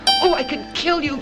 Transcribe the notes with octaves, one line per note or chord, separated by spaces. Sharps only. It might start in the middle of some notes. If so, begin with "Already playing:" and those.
G5